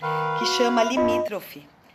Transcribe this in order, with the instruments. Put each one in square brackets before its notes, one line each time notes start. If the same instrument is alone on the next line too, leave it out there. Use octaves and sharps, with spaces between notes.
[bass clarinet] D#3 [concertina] B4 F5
[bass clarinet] F#4
[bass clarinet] G2 [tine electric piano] F4 B5 [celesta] D#5